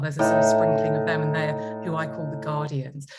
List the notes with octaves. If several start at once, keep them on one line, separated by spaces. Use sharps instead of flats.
A2 D#4